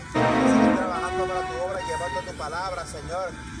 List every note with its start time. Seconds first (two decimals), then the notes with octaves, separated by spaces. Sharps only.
0.14 B2 A3 A#3 C4 D#4 A#6
0.93 F#4
1.79 A#5 A#6